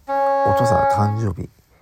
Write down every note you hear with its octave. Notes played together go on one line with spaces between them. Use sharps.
C#4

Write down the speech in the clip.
お父さんの誕生日